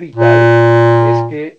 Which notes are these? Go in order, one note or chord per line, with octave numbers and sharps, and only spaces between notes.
A#2